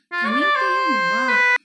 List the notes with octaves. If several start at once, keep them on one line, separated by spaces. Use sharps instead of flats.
F4
D5
D5
C5
B4